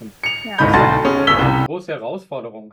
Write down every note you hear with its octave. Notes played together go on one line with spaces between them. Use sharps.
C#7 F7
G1 C2 G#2 D#5 B5 G6
B1 D3 F#4 A5 C6 A6
C#4 G#4
D1 G1 D2 E6 B6 G7
C2 C3